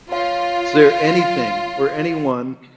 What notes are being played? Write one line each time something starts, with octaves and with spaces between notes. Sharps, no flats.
F4 C#5 F5